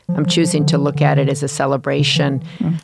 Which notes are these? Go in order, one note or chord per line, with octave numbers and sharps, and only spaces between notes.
F3
F3
F3
D3
E3
D3
C#3
E3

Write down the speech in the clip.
I'm choosing to look at it as a celebration mm.